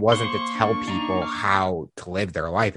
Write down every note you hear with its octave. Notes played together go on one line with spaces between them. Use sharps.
A#3 C5 C6 C#6
D4 C#6
D4 D#4 A#5
D6 F6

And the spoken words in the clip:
Wasn't to tell people how to live their life.